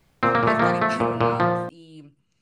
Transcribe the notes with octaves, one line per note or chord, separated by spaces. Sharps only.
A#2 C4
A#3
A#2 A3
F3 A#3
A3
A#2
A#2
F3